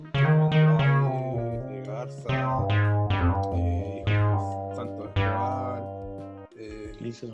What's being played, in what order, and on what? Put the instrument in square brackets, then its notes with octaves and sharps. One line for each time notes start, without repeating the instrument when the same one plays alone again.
[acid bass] C#3
D#3
D#3
C#3
C3
A#2
C3
C#3
C3
G2
G#2
G2
F2
G2
F2
G2
G#2
G2
G2